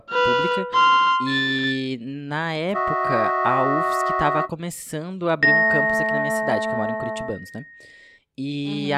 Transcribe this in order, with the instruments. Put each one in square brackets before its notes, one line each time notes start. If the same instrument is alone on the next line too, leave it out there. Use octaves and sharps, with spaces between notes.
[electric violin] B4 F6
C6 F6
A6
[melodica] F#4 D#5 E5
[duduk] A3 [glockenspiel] A#6